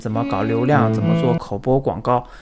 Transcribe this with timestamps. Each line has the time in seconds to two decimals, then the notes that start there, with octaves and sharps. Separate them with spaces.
0.13 C#4
0.71 A2
1.02 E3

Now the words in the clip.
怎么搞流量？怎么做口播广告？